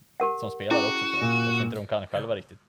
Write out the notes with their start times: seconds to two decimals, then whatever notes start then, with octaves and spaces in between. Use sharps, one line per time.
0.20 G4 A#4 F#5
0.71 C#4 E4 F#4 G#4
1.21 A#2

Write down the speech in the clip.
som spelare också tror jag. Jag tror inte de kan själva riktigt.